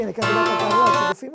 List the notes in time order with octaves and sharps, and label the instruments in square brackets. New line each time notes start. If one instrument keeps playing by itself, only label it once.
[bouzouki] A#2 A3 F4
A4
G4
F4
C#4
D4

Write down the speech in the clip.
הנה, ככה דיברת על תעניות, סיגופים,